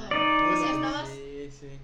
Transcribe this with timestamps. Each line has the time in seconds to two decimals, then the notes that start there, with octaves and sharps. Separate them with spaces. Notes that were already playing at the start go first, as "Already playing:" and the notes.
0.11 D#4 D5